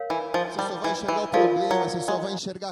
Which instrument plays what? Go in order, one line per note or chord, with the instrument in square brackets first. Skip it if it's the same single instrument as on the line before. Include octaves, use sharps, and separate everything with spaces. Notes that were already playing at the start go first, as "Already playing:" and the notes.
Already playing: [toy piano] A#4 C#5 F5
[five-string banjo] E3
F3
G3
E3
E3
[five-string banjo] F3 [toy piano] F4 A#4 D5 F5
[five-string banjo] F#3
G#3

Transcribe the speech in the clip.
Você só vai enxergar o problema, você só vai enxergar